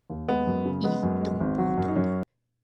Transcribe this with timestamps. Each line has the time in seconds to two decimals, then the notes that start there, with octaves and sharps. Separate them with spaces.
0.10 D#2
0.28 G#3 B3
0.47 F#2
0.65 C#3
0.84 G#3 B3
1.03 F#2
1.21 G#3
1.40 G#1
1.58 F#3
1.78 F#2
1.88 D#4
1.95 F#2 C#4